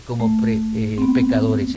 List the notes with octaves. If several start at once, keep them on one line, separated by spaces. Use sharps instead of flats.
A3
C4
B3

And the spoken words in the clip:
como eh, pecadores.